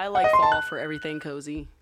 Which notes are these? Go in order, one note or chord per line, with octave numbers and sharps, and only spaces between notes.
F#5
D#5
C6
A5
F#6